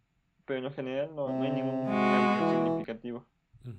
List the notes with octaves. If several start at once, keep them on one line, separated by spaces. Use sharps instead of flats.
C3
G#3 F#4
E3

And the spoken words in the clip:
pero en lo general no, no hay ningún cambio significativo.